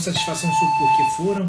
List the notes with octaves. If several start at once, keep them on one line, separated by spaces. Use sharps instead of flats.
A5